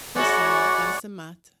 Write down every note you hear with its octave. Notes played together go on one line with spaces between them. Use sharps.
G#3 F#4 C#5 D5 F#5 G#5 B5